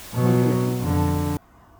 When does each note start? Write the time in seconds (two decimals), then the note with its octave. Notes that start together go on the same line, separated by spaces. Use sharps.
0.13 B2 F#3
0.78 F2 D3